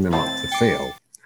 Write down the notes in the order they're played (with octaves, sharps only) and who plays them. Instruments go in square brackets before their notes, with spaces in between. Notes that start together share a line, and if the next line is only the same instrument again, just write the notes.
[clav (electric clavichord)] D#2 A2 [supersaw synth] C4 [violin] A6
[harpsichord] G5 [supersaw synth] D6 C7 C#7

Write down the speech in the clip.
them up to fail.